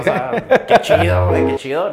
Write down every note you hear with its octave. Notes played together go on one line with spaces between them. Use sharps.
F#2
C4 E4 G#4 A#4